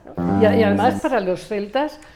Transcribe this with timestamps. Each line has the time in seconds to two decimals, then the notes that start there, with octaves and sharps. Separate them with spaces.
0.17 F2
0.28 G2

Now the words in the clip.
¿no? Y, además para los celtas